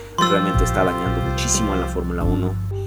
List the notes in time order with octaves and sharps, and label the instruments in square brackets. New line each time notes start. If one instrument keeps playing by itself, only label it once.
[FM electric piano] F3 A6 [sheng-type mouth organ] F4 G4 C5 [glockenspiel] C6 E6